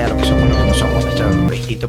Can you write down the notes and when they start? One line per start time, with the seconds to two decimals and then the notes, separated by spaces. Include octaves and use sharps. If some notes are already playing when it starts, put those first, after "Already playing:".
Already playing: C2 C3 D#3
0.20 D5
1.06 D#2 D3 F3 D5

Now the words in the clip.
y a lo que somos, lo que no somos, nuestro instinto